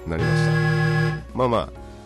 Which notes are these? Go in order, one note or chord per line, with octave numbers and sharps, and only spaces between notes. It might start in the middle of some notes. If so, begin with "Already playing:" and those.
A#2 D#3 G#6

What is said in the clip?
なりました。まあまあ、